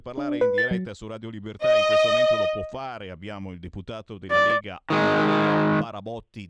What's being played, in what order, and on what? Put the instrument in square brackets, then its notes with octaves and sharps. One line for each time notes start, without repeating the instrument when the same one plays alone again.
[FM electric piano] D4
B4
A6
F#3
[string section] D#5
[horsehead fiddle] D5
[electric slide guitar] D#3 G#3